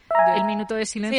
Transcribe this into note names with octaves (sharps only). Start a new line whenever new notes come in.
E5 G#5 A#5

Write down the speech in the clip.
el minuto de silencio.